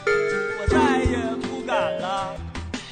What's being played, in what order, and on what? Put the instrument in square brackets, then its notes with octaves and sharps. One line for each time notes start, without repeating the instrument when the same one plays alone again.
[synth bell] G#4 A#4 F6 A6 C#7
B3 C4 F4 G4 A4
C#5 D#5